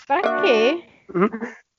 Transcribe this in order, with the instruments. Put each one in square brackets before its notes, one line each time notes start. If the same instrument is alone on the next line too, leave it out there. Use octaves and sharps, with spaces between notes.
[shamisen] A#3 E5 [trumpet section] D4 F#4